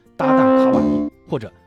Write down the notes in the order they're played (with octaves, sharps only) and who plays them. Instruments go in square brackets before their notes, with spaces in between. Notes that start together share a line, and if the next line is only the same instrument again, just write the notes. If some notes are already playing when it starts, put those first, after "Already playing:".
[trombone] C4
[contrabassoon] D2